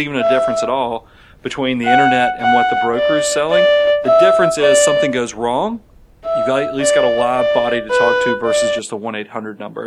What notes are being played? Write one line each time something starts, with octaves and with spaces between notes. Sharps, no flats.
E5
F#5
F#5
D5
D5
E5
D5
E5
D5
D5
B4
D5